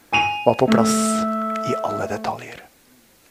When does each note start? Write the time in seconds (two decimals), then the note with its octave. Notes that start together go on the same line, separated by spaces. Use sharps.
0.13 G#5 D#7 F7
0.68 A3 E5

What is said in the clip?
var på plass i alle detaljer.